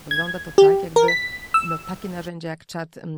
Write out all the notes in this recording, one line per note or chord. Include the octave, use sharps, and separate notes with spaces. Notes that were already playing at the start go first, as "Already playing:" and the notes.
G#6
G4
A#4
B6
E6